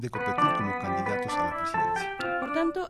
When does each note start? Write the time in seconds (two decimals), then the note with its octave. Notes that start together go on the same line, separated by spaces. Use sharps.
0.15 B3 B4
0.38 F3 A3 C4 D4 D5
0.61 B3 B4
0.83 F3 G3 G4
1.06 B3 B4
1.28 C4 D4 D5
1.51 E4 E5
1.74 F3 A4 A5
1.96 G4 G5
2.19 C4 F4 F5
2.42 D4 D5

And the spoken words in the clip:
de competir como candidatos a la presidencia. Por tanto,